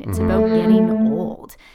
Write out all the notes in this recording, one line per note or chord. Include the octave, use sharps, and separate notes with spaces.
A3